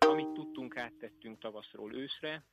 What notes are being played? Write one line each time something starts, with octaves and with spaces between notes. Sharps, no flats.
D#3 G4